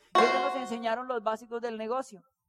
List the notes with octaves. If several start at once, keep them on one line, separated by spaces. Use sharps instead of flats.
F#4 C5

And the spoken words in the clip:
Y ellos nos enseñaron los básicos del negocio.